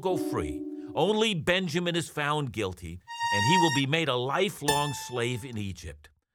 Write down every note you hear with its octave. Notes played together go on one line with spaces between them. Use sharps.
D4 D#4 F#4
A#5
A#6
A5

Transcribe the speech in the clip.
go free. Only Benjamin is found guilty, and he will be made a lifelong slave in Egypt.